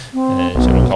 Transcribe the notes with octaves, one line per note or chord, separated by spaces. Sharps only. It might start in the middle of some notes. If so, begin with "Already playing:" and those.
C4
B1 B3